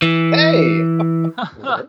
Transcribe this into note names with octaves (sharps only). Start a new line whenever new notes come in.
E3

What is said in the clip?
Hey,